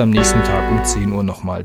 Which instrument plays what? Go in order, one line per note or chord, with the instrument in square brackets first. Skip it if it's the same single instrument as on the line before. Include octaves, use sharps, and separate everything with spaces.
[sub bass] A1 [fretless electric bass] G3 [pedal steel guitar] B3 A4 C#5 [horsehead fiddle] F#4